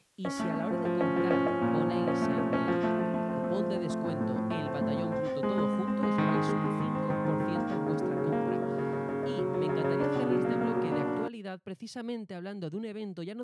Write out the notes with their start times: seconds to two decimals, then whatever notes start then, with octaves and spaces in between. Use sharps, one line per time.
0.25 C#4
0.40 A3
0.54 A3
0.71 F3
0.85 F3
1.01 C#4
1.16 F3
1.31 C#4
1.47 C#4
1.61 A#2
1.76 F3
1.91 F3
2.08 C#4
2.22 A3
2.38 C#4
2.53 C#4
2.68 F3
2.83 A3
2.99 F3
3.14 A3
3.28 C4
3.44 A3
3.59 F3
3.75 C4
3.90 A3
4.05 A2
4.21 A2
4.36 A2
4.51 A3
4.66 C4
4.81 A2
4.96 A2
5.12 C4
5.27 C4
5.43 G#3
5.58 G#3
5.73 C4
5.88 C4
6.03 G#3
6.18 D#3
6.34 G#3
6.49 G#3
6.64 G#3
6.80 D#3
6.95 C4
7.10 D#3
7.25 D#3
7.40 D#3
7.55 A#3
7.72 C#3
7.86 C#3
8.01 F#3
8.17 C#3
8.32 A#3
8.47 F#3
8.62 C#3
8.78 C#3
8.93 C#3
9.09 C#3
9.23 C#3
9.38 F#3
9.54 F#3
9.69 C#3
9.84 C#3
10.00 D4
10.15 B2
10.30 F#3
10.45 A#3
10.61 A#3
10.76 F#3
10.92 D4
11.07 D4